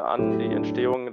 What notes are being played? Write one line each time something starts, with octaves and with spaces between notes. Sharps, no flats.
A2 F#3 A3 E4 G4
E4
D4